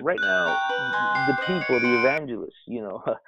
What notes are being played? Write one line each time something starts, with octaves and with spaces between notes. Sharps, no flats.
F#6
D5 G6
G5 A#5 C#6
B4
D#5 G#5 C6
G4 C7
C5 D#5 F#5
C#5 C#7
D7
F#5 A5 C6 C#7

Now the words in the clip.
right now, the people, the evangelists, you know,